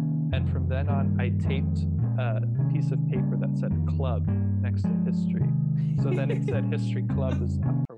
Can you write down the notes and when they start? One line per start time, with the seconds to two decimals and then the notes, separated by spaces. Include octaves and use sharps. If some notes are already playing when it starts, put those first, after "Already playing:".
Already playing: C3 D#3 A#3 C#4
0.32 F2 C3 D#3 G#3
0.88 G2 D#3 G3 A#3
1.44 F2 D#3 G#3 C4
2.01 A#2 G#3 C4
2.58 C3 D#3 G#3 C#4
3.15 C#3 G3 A#3 C#4
3.71 F2 D#3 A#3
4.27 G2 G3 A#3
4.84 G2 F3 G#3
5.40 C3 D#3 G#3
5.97 C3 D#3 G#3 C#4
6.53 A#2 G3 C#4
7.10 F2 C#3 G3 C4
7.66 C3 D#3 A#3 C#4